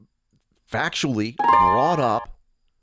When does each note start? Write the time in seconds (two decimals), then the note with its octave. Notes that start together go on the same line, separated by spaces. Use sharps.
1.39 G#5
1.44 A#5
1.48 C6
1.53 D5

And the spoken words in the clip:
factually brought up